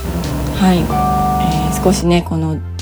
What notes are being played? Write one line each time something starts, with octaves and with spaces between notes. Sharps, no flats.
E2 F3
D#1 B1 D3
F1 D#2 A2
D2 G2 F#5 D6